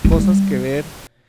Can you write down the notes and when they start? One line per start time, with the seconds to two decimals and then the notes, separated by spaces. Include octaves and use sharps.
0.05 G3
0.12 E3
0.19 G3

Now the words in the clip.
cosas que ver